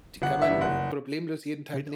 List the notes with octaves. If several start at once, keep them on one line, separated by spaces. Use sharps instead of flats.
G1 F#5
E3 E5
G2
F#1 F#5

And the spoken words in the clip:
Die kann man problemlos jeden Tag mit nehmen.